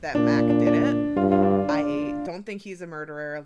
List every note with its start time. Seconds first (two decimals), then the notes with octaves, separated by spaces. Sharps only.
0.15 A#2 D4
0.50 D4
0.67 D4
1.16 G2 F4
1.32 F4
1.43 D4
1.69 D4